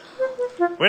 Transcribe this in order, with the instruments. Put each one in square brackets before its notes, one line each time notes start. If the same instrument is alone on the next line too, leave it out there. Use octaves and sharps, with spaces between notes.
[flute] C5
B4
F4